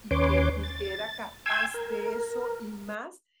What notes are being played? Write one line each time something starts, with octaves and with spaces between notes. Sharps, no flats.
D#2 C#4 B4 C#5 C6 D6
A6
G5 G#5 C6 E6 G#6
A#4